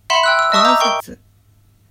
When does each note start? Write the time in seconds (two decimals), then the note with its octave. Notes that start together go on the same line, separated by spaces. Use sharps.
0.10 E5 F#5 B5 C6 E7 F#7
0.23 G5 E6 F#6
0.39 E6
0.52 D#5 E5 A5 C#6 D#6 E6
0.65 A#5 D6 E6 G6
0.80 A#4 G5 C#6